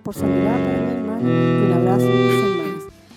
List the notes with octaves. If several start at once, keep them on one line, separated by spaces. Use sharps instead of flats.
C#2 F#2
B2 E3
G4